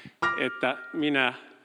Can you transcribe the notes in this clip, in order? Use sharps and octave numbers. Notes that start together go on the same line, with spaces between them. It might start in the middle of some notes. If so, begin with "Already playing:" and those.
D6 F6 A#6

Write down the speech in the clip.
että minä,